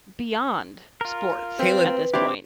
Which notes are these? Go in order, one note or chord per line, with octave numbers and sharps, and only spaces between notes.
F4 A#4
C4 B4
C4 D4 E4 G4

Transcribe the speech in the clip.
beyond sports Kaylin, at this point.